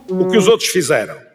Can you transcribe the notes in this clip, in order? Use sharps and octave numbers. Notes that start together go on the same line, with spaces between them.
F#3